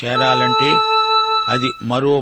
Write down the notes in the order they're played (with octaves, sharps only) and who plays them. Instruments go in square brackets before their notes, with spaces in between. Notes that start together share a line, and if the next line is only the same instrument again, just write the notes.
[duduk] A4 [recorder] E6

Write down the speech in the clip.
చేరాలంటే అది మరో